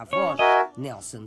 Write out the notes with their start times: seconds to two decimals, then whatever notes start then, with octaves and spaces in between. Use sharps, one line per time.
0.12 C#4 C#5
0.39 F#4 A#4 D#5 E5 G#5